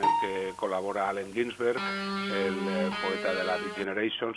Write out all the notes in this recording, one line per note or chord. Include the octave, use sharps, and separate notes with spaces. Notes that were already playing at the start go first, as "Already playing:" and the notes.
A#5
G3
G#3